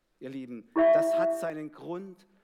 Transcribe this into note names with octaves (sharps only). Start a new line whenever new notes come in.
E4 G4 C#5 E5